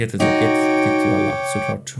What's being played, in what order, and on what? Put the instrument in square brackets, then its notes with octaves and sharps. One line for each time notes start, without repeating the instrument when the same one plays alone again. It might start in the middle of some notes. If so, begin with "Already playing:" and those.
[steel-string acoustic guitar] D#4 F#4 [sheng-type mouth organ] C#5 G5 D6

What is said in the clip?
Jättetråkigt tyckte ju alla såklart.